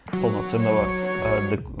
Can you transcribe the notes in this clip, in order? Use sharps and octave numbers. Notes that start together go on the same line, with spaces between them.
F#3 F#4
C#5
C#5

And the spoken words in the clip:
полноценного, э,